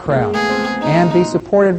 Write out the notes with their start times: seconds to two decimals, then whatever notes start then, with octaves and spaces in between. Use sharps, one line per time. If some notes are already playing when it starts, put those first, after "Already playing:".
0.10 G#3 A#3
0.34 A3 B3 G#4
0.50 C4
0.58 A3 B3
0.82 D#4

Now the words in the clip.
crowd, and be supported